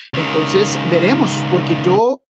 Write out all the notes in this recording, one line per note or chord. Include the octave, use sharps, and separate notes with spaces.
C#2 D#3